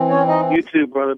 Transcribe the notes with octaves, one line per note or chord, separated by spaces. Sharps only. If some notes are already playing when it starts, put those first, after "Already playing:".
Already playing: E3 C4
C#4 C#5
D#4 D#5